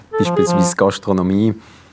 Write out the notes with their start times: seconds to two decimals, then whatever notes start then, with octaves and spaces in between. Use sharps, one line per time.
0.13 A4
0.25 F3
0.36 G#4
0.47 F3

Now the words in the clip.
beispielsweise Gastronomie